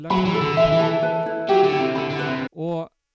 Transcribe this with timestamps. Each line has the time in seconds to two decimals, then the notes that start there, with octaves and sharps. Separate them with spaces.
0.10 F#3 B5
0.25 E3
0.34 A4
0.41 D3
0.57 E3 E5
0.72 E3
0.80 A4
1.03 B4
1.26 E4
1.49 F#3 G4
1.64 D3
1.72 E4
1.80 C3
1.95 D3 B5
2.10 D3
2.19 B4
2.26 C3